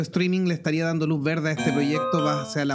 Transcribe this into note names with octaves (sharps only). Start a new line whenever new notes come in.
B2 A#3 G5 G#5
C5 D#6
A3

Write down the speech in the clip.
de streaming le estaría dando luz verde a este proyecto, va a ser la